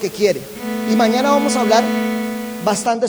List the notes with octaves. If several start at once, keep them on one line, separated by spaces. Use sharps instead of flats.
A3 B3